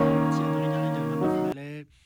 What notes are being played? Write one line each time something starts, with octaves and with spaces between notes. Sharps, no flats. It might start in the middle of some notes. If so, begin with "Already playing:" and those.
Already playing: D#3 A#3 C#4
F#3 D#4